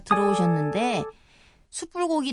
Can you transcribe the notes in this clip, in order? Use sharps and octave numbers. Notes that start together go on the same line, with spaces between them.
A4 D5 G#5 D#6